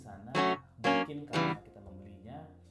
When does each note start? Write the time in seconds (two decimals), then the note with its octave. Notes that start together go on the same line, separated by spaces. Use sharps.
0.35 F#3 A3 C#4 F#4
0.84 F#3 A#3 C#4
1.33 C#3 E3 G3 B3